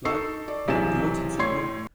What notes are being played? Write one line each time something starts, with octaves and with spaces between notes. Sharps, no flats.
D#4 A4 C#6 E6 C7
D5
B1 C3 E3 G#4 E7
A2 C#5 C6 G#6 C7